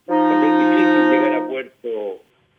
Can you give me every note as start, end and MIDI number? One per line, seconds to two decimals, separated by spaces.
0.09 1.53 53
0.09 1.53 63